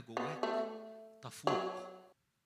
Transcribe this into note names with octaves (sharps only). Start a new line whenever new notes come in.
B3
A3
F#3